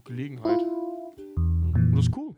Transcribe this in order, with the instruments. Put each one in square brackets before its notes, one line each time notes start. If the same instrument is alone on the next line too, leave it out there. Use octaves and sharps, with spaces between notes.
[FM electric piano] E4 F4
E2
F2 A#2 E3